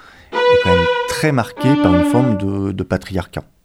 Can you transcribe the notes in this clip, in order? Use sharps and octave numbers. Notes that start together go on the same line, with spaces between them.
B4
D4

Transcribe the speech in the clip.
est quand même très marqué par une forme de patriarcat.